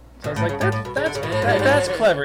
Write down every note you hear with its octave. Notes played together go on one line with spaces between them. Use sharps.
B2
A2
C#3
A2
A2
B2
C#3
D3
C#3
B2
A2
G#2
A2
G#2
A2
D3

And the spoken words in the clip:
So I was Alright. like, that's that's that, that's clever.